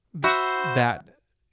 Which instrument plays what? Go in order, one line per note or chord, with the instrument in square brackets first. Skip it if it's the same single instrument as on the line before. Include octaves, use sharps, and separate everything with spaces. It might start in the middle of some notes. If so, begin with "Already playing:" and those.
[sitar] F#4 [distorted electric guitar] C5 [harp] E5 [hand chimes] B5